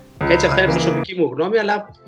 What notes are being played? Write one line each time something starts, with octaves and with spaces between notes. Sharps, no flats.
C#2
C#3 E3 A#3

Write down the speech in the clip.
Έτσι, αυτά είναι προσωπική μου γνώμη, αλλά